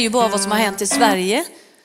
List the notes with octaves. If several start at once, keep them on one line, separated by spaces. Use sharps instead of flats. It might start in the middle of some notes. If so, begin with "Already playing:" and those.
G3
G2 C#4 E5